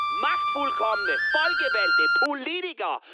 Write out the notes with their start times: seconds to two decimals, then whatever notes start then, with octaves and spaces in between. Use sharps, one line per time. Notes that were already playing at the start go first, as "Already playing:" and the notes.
Already playing: D6
0.92 F6
1.06 G6
1.18 A6
1.31 G6
1.44 F6
1.57 G6
1.71 F6